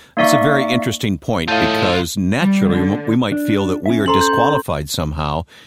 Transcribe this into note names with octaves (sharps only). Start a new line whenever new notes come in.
A#3 D#4 D5 E5 F5 C#6
A2 F4 A4 D#5 F5 G6
G3
D3
D4
C#4 E5
C#4 A4 C5 A#5 C6 F#7
G6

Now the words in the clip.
That's a very interesting point because naturally we might feel that we are disqualified somehow